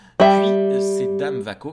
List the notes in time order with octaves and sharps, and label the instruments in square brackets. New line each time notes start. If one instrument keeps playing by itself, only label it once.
[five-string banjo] G3 E5